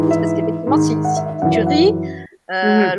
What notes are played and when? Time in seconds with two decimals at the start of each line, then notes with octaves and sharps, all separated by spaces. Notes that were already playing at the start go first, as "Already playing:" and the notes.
Already playing: G#2 E3
0.11 E5
0.67 G#2 D#3
1.05 F#5
1.17 E5
1.29 E5
1.42 F#2 E3 F#5
1.55 E5
1.67 F#5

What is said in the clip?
fils parce qu'effectivement, si, tu ris, euh, mhm.